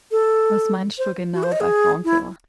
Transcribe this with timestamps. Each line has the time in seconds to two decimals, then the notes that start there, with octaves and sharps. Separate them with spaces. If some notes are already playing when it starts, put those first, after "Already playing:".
0.11 A4
0.98 C5
1.34 F#4
1.43 C5
1.52 D#5
1.60 G#4
2.04 E4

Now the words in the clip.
Was meinst du genau bei Frauenthema?